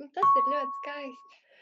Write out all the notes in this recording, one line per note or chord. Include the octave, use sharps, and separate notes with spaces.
C#6